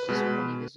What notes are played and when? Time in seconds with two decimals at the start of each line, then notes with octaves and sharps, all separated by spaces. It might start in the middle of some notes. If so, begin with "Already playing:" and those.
Already playing: B4
0.09 B2 G#3